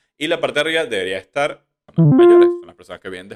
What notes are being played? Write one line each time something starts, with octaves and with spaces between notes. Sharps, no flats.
E3
D3
C4
F4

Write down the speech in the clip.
Y la parte de arriba debería estar personas mayores, son las personas que vienen de